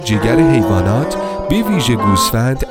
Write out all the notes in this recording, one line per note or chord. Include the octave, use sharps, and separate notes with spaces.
D#3
E3
F#3
G3
G3
B3
A3
C4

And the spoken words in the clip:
جگر حیوانات به ویژه گوسفند